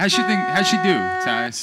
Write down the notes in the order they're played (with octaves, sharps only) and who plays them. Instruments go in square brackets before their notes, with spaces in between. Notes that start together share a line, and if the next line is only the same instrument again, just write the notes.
[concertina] F#4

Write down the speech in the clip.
How'd she think? How'd she do, Tyus?